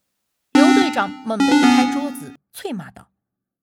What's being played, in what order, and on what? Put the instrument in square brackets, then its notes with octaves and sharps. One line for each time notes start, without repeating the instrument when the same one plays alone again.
[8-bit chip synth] C4 D4
C#4
D4
B3 C#4